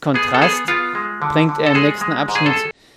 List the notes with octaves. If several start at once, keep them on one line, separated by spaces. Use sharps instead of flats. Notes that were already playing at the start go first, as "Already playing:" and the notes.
B3 G#4
A4
B3 G#4
B3 F4
G#3
D3
D3
A4
G#3 G#4
G#3
G#2
G#4
A4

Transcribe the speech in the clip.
Kontrast bringt er im nächsten Abschnitt